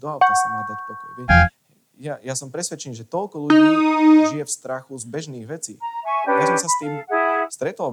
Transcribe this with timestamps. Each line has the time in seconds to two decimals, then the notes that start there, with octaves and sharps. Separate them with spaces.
0.21 F#5 C#6 G6
1.29 F1 E2 F3 F5 G5 G#5 G#6
3.50 D#4
5.81 A#5
6.04 E5 G#5 C#6
6.26 C#4 D4 G4 B4
6.67 B5
6.82 A4 F5
7.09 E4 G#4 E5 F#5